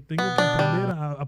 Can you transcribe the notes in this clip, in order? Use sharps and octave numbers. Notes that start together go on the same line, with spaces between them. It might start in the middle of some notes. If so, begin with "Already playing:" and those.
B2 B3
D4
G3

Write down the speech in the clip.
tengo que aprender a,